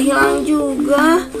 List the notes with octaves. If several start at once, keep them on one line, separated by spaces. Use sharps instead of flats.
F4 G#4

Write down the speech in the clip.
hilang juga.